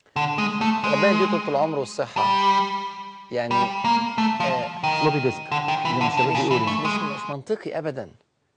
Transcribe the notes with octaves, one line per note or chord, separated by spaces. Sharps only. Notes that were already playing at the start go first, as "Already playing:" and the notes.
D3
G#3
A3
G#3
G3
G3
A#3
A3
F3
D#3
D3
D#3
E3
D3
D3
C#3
E3
A3
G#3